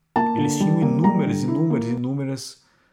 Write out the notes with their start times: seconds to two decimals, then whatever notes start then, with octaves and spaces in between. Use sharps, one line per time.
0.16 A#3 A5
0.38 D3
0.60 G3
0.82 A#3
1.04 G3 A#5
1.26 D3
1.48 E4
1.70 A#3